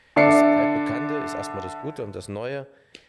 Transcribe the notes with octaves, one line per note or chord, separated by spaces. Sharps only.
D3 D5 E5 C7 C#7